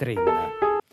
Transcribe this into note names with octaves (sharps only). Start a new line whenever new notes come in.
A#4
A4
G#4